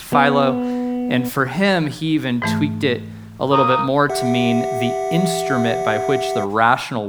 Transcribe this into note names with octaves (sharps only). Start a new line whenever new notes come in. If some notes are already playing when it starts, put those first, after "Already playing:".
B3
G#2 E3 A3
A#3 A#5 D#6
G4 E5 F#5